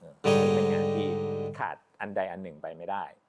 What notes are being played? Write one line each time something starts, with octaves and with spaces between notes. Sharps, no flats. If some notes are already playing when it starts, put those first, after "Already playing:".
G#2 D3 G3 D#4 C#5 D#5